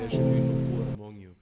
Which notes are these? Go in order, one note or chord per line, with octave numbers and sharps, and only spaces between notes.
C3 E3 A3 C4